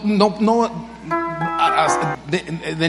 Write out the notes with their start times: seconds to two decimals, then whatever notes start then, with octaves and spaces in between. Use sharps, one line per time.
1.11 E4
1.41 G#5 E6
1.67 G4 D#5 G5
1.85 C#4 D#4 F4 B4